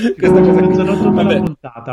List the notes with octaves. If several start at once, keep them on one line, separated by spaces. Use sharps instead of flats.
E2 D#3 F#3 G#3
G#2 E3 B3 F#4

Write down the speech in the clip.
questa cosa qui. Penserò tutta Vabbè. la puntata.